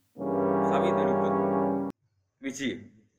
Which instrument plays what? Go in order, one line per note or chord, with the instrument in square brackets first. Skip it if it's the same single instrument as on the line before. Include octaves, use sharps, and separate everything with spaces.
[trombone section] G2 C#3 E3 G3 A#3 C#4